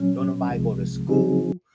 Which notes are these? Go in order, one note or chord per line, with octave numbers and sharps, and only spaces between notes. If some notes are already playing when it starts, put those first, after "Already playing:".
Already playing: A#2 F#3 C#4
C2 C3 F3 G#3
C#3 F3 C4 D#4 G#4